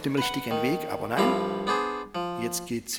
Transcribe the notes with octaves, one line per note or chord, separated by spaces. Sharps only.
B4 F#5
D#3
C2 G2 F3 G3 E4 F5
B3 D4 G#4 C5
F3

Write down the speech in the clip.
dem richtigen Weg, aber nein, jetzt geht es